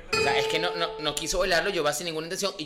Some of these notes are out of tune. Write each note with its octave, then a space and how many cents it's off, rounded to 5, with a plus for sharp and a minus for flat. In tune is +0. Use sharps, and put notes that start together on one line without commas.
A4 +0 D#6 +10